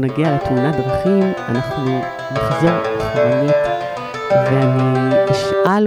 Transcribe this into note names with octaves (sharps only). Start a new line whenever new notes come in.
A2
F3
G3
G4
G4
D4
E4
F3
B3
E4
G4
F3
E4
E4
A2
E3
A2
A2
A3
D3
E4
D3
F4
F3
B3
A4
G3
C3
C3
C3
G4
G3
G3
G4